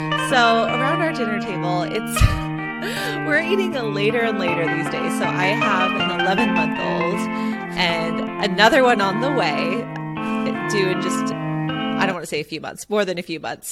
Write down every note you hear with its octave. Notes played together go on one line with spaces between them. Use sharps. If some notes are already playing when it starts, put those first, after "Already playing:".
Already playing: D#3
D5
C5
A#3
C5
D#3 D5
A#3
D#3
A#3
D#5
D#3 D5
A#3 G4
D3 G4
A3 C4
D3
A3 C4
D3 A4
G4
A3 C4 F4
D3 A4
A#4
A3 C4 D#5
D#5
F3 F5
G5
A3 C4 A5
A5
F3 A#5
C5
A3 C4
A4
F3 G4
A3 C4 A4
F3 F4
A3 C4 G4
D#3 F4
A3 C4
D#3
A3 C4
D#3 F4
A3 C4
D#3
A3 C4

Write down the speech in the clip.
So, around our dinner table, it's we're eating a later and later these days. So, I have an 11 month old and another one on the way, due in just, I don't want to say a few months, more than a few months.